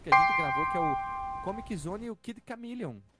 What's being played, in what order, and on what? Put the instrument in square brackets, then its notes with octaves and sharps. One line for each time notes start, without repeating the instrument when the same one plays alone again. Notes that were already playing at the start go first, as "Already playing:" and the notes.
[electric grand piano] G5 C6 D6 C7